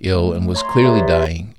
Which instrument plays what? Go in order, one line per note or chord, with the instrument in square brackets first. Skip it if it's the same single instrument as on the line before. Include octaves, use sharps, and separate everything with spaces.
[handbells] A3
C#5 A#5 C6
G4 G#4 B4 D5 E5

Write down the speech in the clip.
ill and was clearly dying,